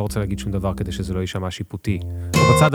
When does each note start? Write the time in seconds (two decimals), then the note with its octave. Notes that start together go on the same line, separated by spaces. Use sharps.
0.09 C2
1.88 F2
2.34 D#2 C5